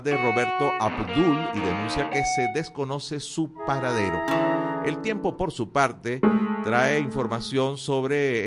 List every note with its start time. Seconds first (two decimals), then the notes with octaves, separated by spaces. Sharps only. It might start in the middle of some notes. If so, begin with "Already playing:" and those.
0.12 F#4
0.87 F2 B2
1.09 A#3
1.58 D#3 A#3
2.13 F#5
3.57 E4 G#4 A#5
4.28 D3 E3 C#4
6.23 G#3 A3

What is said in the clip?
de Roberto Abdul y denuncia que se desconoce su paradero. El tiempo, por su parte, trae información sobre